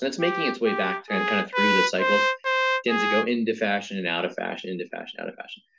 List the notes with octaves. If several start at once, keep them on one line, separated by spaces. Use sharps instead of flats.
G4
G4
G#4
B4
C5
C5
G#4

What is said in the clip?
And it's making its way back to kind of through the cycles, tends to go into fashion and out of fashion, into fashion, out of fashion.